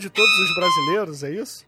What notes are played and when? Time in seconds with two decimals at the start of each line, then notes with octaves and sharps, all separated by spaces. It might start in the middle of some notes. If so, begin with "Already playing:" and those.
0.16 D#6 E6
0.62 C6